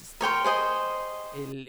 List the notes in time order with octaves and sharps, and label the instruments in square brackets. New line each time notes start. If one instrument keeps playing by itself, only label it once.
[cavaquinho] A#4 C#5 G5 C6
G#4 C5 D#5 G5